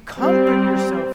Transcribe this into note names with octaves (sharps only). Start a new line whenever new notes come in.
G3 C4